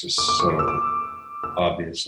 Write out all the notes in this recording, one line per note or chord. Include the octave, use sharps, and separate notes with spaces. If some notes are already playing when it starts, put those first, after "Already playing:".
D6
D6
C#6
D6
E6
D6
E6